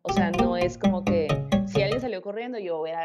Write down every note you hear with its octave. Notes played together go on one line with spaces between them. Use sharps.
G4
G3
F4
A#3 G4
F4
G3
G2
C#3 D#5
G3 C#5
C#3
D#5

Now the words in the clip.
O sea, no es como que si alguien salió corriendo yo